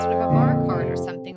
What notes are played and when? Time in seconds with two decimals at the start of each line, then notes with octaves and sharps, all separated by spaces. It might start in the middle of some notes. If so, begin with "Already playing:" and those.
Already playing: F2
0.30 A#2 D3
0.70 C3